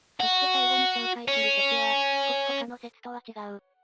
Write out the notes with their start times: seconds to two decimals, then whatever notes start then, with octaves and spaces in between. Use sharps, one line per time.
0.20 F#4
1.28 C#4